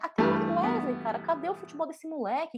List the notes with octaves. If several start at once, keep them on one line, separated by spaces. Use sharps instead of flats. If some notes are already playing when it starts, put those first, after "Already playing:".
G2 E3 G3 A3
B3